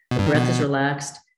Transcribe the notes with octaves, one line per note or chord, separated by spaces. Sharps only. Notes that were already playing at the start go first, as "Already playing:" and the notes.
B2
G2
D#3
B2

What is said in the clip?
Her breath is relaxed.